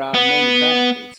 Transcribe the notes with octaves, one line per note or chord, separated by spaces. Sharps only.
B3